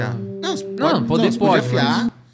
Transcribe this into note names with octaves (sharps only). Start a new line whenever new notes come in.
G3
A#3
B3
A#3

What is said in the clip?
afiar. Não, você Não, poder podia pode, afiar,